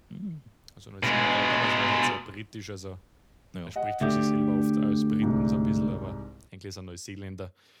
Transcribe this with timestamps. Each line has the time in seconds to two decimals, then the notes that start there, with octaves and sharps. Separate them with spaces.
1.03 B2 G#3
3.76 D#5 F#5
4.01 D2 D3 G4 E5
5.22 C2 G#2 C3